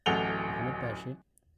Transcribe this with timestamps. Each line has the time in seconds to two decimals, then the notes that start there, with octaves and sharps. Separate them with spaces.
0.06 D1 A1 A4 F#5 F7 G7